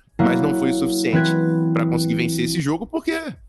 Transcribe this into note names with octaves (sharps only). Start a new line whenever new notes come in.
F#3 A#3 E4
E3 C4 B4 G#6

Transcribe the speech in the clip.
mas não foi o suficiente para conseguir vencer esse jogo, porque